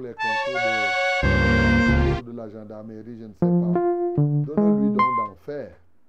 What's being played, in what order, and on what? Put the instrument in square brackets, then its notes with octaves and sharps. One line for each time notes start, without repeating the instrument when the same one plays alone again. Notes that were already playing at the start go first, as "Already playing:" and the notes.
[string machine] C#5 [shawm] A5
[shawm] F#5
[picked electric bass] C#2 G2 [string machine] A#3 [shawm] C5
[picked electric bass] D1 C#2 [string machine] F4 G4
[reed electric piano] F3
F4
D3
G#3
C6